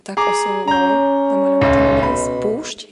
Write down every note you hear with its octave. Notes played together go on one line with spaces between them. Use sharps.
G#4 A#5 D6
C#4 A#5 G6
D#1 C#2
B2 B5